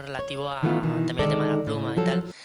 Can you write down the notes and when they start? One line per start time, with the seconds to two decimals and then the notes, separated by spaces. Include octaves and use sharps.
0.19 C#5
0.63 D#3 E3 G3 A3 B3 F4
0.83 B2 D#3 E3
1.19 D3 D#3 G#3 D#4 A4 D5
1.67 A2 C#3
1.97 F3 F#3 A4